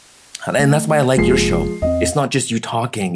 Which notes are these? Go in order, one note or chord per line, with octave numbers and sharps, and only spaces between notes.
A3
F1 C3 F3 G#3 A#3 C7
E2 A3 C4 D#5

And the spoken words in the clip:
and that's why I like your show. It's not just you talking.